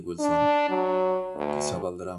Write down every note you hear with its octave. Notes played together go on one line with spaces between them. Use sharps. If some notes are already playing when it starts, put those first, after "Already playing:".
D4
F#3
D2